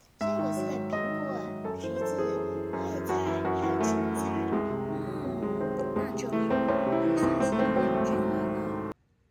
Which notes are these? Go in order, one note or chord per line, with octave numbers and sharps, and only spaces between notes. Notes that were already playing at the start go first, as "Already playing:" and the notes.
G#2 E5
D#3
F#3
G#2
G#2 D#5
D#3
F#3
G#2
F#2 A4
E3 C5
C5
F#2 A4
E3 G#4
F#2
E3
F#2
E3
F#2 F#4
E3 E4
F#2 F#4
E3 F#4
F#2 A3
E3
F#2
E3
C2 G#3
C3
D#3
F#3
C2 F#3
C3 G#3
D#3 C4
F#3 C4
C2 G#3
C3 G#3
E3 A3
C2 C4
C2 C#4
C3
E4
E3
D#4
C2
G#2 C4
A3
D#3 C4
F#3 C4
G#2 A3
G#2 F#3
D#3
F#3
G#2